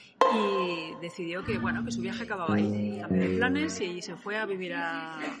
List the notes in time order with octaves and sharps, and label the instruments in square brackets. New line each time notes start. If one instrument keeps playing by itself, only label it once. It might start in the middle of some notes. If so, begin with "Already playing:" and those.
[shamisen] C5
[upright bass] D2 A#2
[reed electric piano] G#2
F#2